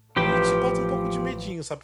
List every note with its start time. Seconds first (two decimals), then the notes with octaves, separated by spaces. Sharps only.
0.17 A1 F3 G4 G5 B5 E7